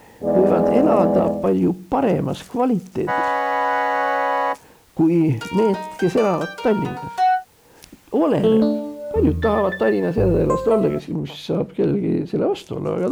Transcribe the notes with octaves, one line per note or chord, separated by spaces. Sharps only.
E2 G#2 G#3 D5
C#4 B4 C#5 D#5 F#5 B5
A#4
D#4
G5
D5
G5
A#4
B3
A#4
F#4
A3
D4
E2
A6
A6
G#1
C5
E5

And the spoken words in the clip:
võivad elada palju paremas kvaliteedis kui need, kes elavad Tallinnas. oleneb, paljud tahavad Tallinnas elada ja lasta olla, kes, mis saab kellelgi selle vastu olla, väga